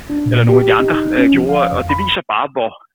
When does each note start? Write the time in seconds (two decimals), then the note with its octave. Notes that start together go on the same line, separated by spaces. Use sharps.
0.10 D4
0.26 A#2
0.49 G4
0.80 D#4
1.18 C#4
1.34 F3
1.49 F5
1.72 F2
1.89 B5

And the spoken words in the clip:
eller nogle af de andre øh, gjorde. Og det viser bare, hvor,